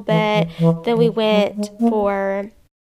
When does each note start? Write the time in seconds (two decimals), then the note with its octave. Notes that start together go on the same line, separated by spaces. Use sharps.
0.09 E3
0.34 E3
0.58 E3
0.95 E3
1.31 G3
1.56 G#3
1.80 A#3